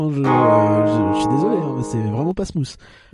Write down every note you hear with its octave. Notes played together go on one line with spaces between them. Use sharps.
G#2 D#3 G#3 C#6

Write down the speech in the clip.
Hein. Je, je, je suis désolé, Ouais. hein, mais c'est vraiment pas smooth.